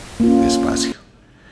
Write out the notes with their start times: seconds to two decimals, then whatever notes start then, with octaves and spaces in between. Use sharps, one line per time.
0.20 A#3
0.24 F4
0.27 C#4